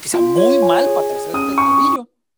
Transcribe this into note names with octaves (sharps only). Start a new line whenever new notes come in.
F4
C#5
G#5
G#4
D#5
C#4 D#6
G#5 C#6